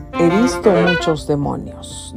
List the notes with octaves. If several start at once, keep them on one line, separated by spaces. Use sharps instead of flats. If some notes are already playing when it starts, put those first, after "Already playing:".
C4
F3
F3
F2
A2
B4
F4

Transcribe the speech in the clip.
he visto muchos demonios.